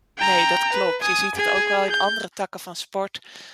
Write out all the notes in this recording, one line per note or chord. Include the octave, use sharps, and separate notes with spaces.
G5 A#5
B4
G#5 D#6
G#4 G#5
G6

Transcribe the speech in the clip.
Nee, dat klopt. Je ziet het ook wel in andere takken van sport.